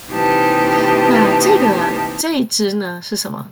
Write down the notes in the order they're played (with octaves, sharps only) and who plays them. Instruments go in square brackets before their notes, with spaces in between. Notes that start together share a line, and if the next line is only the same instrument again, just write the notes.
[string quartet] C3 E3 A#3 D#4 G4 A5